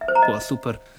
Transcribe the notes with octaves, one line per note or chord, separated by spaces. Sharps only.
E5
C5
A#5
D#5